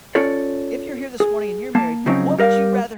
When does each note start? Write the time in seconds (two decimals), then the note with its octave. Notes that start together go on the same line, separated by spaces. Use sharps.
0.15 C#4 F4 A4 C#5 D5
1.20 G#4
1.75 A#3 A5
2.06 C#3 F3 F#3 C4 C#4 D#4
2.39 G3 A#4 D#5 F5